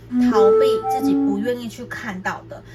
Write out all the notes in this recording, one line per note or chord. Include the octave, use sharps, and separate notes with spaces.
B3
A4
G5
C#4